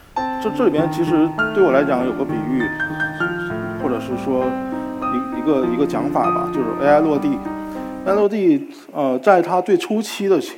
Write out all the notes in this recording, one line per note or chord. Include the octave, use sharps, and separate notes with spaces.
C4 A5
D3
D#3
D#3
A3 F6
F3
D4
D#3
D#4 A6
G6
D#3
G6
F3 F6
A2
C4
G3
C4
D#4
C4 D#6
D#4
F3
D3
F3 D#6
D#4
G3
G3
D#4
C4
A#3